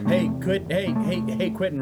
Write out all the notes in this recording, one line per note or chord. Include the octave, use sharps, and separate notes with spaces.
C3 A3
E2
F#1
F#1
C3 A#3
A3
E2 G#3
A3
F#1
F#1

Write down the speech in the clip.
mean- hey, Quinton. Hey, hey, hey, Quinton.